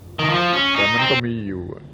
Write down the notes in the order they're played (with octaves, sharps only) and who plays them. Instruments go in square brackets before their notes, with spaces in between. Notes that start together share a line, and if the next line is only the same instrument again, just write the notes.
[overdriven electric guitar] D#3
F3
C#4
D#4
C4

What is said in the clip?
แต่มันก็มีอยู่